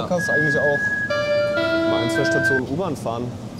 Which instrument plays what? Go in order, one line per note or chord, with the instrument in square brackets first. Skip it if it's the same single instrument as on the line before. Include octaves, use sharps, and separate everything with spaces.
[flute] G#6
[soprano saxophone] D5 [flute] F6
[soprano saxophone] E4
[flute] G6